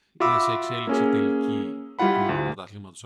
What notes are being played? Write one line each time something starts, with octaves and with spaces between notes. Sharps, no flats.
F4 F#4 E5 B5 D6 E6
A#3 C#4 G#4
G3 E4 F4 F#5 B5
D2